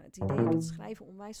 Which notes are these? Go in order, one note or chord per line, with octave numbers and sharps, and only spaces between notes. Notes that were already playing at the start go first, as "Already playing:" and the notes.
G2
C#3
A#2
E3